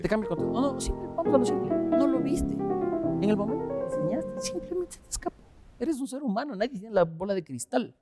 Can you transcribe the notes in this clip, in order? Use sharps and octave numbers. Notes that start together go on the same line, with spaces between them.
A#4
F2 C3 F3 A3
A#2 G3 B3 G#4
F#4
E4
E4
C#3 F3 G#3 B3
G4
F#4
F4
E4
E2 C3 E3 E4
A4
A#4
C#5
C5
G2 D3 F#3 A#3 C5
C5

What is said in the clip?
Te cambia el contexto. No, no, simple, vamos a lo simple. No lo viste. En el momento que diseñaste, simplemente se te escapó. Eres un ser humano, nadie tiene la bola de cristal.